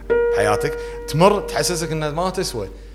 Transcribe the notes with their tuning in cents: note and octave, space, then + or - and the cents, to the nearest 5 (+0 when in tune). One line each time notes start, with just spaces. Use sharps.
A#4 +25